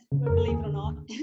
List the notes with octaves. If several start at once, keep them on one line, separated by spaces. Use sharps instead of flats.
C#3
F2 A#4
A4
D#2 G#4
D3
D#2